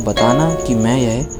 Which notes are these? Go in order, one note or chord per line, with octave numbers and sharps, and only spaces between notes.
F#4 C#5 D#5 F5 C#6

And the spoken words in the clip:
बताना कि मैं यह